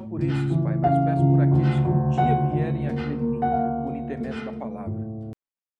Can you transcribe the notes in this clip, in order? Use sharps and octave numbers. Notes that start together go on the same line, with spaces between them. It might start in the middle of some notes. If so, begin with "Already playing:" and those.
Already playing: A2
C#2
E3
C#3 F5
C#2
D2
D2
D2 F#5
D2
A#3
A#3
F#5
A#3 F5
A#3
A3
A3
A2